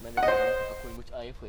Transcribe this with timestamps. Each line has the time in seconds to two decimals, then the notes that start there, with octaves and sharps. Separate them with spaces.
0.17 F#5
0.23 D#5
0.28 C5